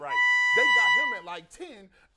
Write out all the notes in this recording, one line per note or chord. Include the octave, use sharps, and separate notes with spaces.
B5